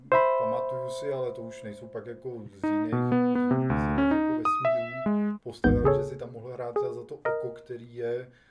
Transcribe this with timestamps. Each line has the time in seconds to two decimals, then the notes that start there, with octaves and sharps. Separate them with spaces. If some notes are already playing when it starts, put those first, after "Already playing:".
0.12 C5 E5 B5
2.63 D#4
2.92 B2
3.12 B3
3.35 B3
3.51 C3
3.70 D2
3.98 C#4
4.11 D#4
4.45 D#6
4.65 E5
5.06 G#3
5.64 A1 D#2 G#2 B3 G6
5.84 C#3 G#4 A4 C#5
6.76 G#4
7.25 A#4 D#5